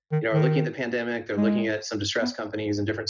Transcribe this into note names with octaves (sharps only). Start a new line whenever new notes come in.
D#3
D#3
G#3
B3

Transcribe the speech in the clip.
you know are looking at the pandemic, they're looking at some distressed companies in different